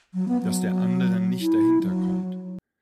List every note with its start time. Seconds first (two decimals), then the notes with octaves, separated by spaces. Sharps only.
0.14 F#3
0.28 B3
0.42 F#3
1.41 E4
1.82 F#3